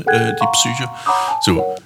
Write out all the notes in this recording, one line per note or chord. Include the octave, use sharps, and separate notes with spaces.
G#4 A4 F#5 G5 F#6 G#6
F5 F#5 A#5 C6 C#6
C#5 F#5 A#5 B5 D6 D#6
G#5 A5
A#4 C#5 F#5